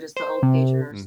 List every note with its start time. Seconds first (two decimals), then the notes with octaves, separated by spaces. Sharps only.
0.17 C5
0.43 C3